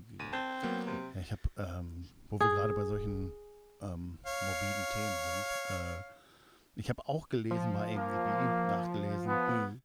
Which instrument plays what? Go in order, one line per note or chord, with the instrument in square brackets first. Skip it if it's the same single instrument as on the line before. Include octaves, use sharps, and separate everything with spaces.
[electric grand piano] D2 D#7
[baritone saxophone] C4 [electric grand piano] A5
[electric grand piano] F#3 A#3 B3
[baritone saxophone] C3
[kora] G#4
[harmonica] C#5 F5
[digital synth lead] F3
[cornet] A#3
B3